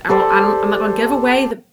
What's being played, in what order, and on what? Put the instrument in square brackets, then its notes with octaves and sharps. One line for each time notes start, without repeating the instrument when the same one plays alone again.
[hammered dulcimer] G4 A4 C5 D5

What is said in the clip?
I, I'm, I'm not going to give away the